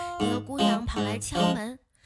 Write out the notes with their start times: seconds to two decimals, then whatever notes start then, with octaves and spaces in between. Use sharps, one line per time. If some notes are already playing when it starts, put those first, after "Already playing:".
Already playing: F4
0.20 G#2
0.59 F3 G#3
0.97 G#2
1.35 F3 G#3